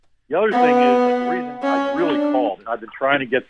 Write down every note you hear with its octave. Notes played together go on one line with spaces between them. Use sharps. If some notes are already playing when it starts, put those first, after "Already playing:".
B3
C#4
D4